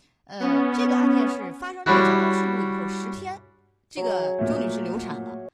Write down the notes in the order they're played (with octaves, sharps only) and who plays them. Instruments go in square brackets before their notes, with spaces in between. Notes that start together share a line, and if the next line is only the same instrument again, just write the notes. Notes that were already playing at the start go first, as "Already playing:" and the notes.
[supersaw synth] B3 C#4
[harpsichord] G3 C#4 D4 E4 F#4
[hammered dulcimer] F#3 G#4
[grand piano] A#2 A3